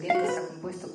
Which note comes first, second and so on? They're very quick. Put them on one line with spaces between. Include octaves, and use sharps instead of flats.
F5 F#4 C5 G#4 B4